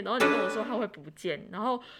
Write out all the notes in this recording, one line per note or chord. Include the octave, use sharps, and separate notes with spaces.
C#4 D4 A4 B4 D5 D#5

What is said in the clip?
然后你跟我说他会不见，然后